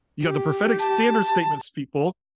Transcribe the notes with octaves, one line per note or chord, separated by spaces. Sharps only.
G4
A5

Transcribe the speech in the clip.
You got the prophetic standard statements people,